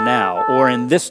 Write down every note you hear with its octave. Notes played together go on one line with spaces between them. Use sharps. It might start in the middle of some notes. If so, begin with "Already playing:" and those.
Already playing: A4
A4